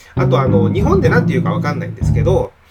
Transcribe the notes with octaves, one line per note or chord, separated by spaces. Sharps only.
C3 F#3
G#2 D#3 G3
A1 D#2 G3
A2 C#3 E3 F3
G#1 D2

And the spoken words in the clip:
あとあの、日本で何て言うかわかんないんですけど、